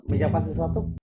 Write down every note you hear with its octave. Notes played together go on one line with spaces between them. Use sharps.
F#2 A2 E3 G3
A#1 E2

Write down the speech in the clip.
menyiapkan sesuatu